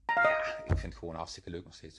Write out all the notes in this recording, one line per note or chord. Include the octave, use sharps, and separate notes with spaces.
A#5
F5
D#5